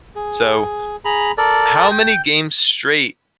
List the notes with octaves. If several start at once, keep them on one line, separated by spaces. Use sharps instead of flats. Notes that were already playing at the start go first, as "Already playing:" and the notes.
G#4
G#4 A#5 B5
A4 A#4 D5
G5